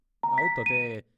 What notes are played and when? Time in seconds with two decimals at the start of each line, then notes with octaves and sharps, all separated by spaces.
0.23 A#5
0.38 B6
0.66 D#7